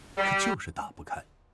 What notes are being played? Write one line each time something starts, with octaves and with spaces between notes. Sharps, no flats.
G3